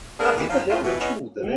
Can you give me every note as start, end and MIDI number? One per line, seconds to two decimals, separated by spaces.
0.20 0.36 58
0.20 0.36 59
0.20 0.36 62
0.20 0.36 68
0.20 0.36 70
0.38 0.48 46
0.38 0.48 52
0.38 0.48 55
0.38 0.48 56
0.38 0.48 58
0.38 0.48 59
0.50 0.62 51
0.50 0.62 53
0.50 0.62 54
0.50 0.62 65
0.70 0.79 45
0.70 0.79 65
0.84 0.97 47
0.84 0.97 52
0.84 0.97 59
1.00 1.11 40
1.00 1.11 52
1.00 1.11 59
1.00 1.11 61
1.00 1.11 75